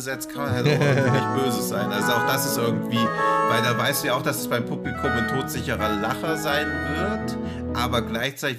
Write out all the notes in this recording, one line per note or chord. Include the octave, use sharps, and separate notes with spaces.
D#4
B3
F#3
A2
B4
D#4 F#4 A4
B3
F#3
B2 F#4
G#4
A4
E3 G#4 B4
C#4
A3
E3
G#4 C#5
D#5
D#4 A4 C#5
A3
E3
G#4
D#4
B3
F#3
E2 F#5
E5
A3 D#5 F#5
D#3
E2
D#4 E5 G#5
G#3
D#3 F#5
G#5
E2 D#5 F#5
E4
A3
B2
E2
D#4
A3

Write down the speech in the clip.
setzt, kann halt auch irgendwie nicht böse sein. Also auch das ist irgendwie, weil da weißt du ja auch, dass es beim Publikum ein todsicherer Lacher sein wird, aber gleichzeitig